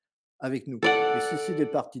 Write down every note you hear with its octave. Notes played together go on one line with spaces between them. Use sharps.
A4 D5 F#5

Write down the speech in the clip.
avec nous. Mais c'est des parties